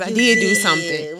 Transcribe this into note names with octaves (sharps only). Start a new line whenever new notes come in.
B6